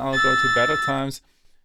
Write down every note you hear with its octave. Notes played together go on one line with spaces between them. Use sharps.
E6 A6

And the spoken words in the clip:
I'll go to better times.